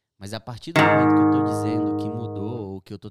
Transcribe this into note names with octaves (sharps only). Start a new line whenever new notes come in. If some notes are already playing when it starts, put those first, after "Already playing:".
G#2 D#3